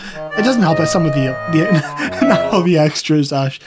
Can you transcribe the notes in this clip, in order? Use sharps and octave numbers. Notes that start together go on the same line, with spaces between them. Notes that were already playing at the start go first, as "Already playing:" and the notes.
D#3
D#3 D5
G#2
A2 D#5
E3
E3
A2
F#2
D3
D3
F#2
F2 E5
C#3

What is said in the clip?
it doesn't help that some of the the not all the extras uh,